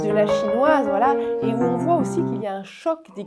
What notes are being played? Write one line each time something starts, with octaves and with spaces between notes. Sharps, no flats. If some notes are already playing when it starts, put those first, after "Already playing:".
Already playing: D#3
G#3
C#5
C#5
C#4
C#4
A#3
A#3
C3
F3
C3
G3
C3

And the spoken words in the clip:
de la chinoise, voilà, et où on voit aussi qu'il y a un choc des